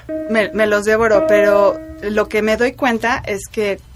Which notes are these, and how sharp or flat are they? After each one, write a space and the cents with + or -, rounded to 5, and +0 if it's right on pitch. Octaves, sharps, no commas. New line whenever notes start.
D#4 +10
D#4 +30